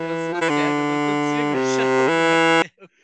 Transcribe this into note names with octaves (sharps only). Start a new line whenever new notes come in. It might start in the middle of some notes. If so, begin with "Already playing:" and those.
Already playing: E3
F3
E3
D3
C3
E3